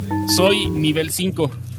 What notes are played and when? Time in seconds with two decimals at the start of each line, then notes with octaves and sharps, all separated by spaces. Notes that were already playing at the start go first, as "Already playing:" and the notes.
Already playing: G2
0.11 D#4
0.29 D#4
0.38 G4
0.46 F4
0.64 F2
0.76 G2